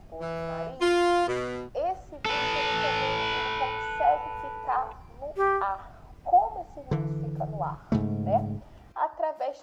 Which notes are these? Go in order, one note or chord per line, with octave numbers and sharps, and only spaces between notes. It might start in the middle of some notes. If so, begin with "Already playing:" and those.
E3
F4
B2
A4 B4
G4
D3 E3
G#2 C#3 A3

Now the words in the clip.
boca, nariz, esse vírus ele também ele consegue ficar no ar. Como esse vírus fica no ar, né? Através